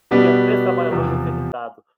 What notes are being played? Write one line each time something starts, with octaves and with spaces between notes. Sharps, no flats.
B2 G3 B3 D4
E2 C3 F3